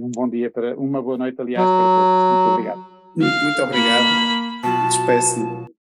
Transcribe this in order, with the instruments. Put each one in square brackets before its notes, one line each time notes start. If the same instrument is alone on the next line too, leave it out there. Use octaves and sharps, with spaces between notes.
[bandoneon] F#3
[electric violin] F5
A#3 B5
[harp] B2 F#3 F4 [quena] A5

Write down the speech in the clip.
um bom dia para, uma boa noite, aliás, para todos. Muito obrigado. Muito obrigado. Despeço-me